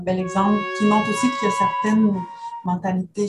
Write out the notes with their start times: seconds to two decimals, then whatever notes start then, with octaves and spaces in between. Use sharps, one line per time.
0.19 F#4 C#5
1.16 B5
2.15 A#5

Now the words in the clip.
bel exemple qui montre aussi que certaines mentalités